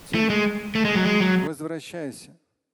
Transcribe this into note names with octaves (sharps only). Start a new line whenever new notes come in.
A3
G#3
A3
G#3
F#3
G#3
F#3